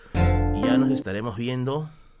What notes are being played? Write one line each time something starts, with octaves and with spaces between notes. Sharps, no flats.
F1 D3 F3 F4
C4